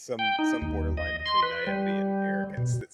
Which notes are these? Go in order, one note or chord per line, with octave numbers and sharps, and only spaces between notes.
G5
D#4
D#2
D#5
C6
B4
G3
B2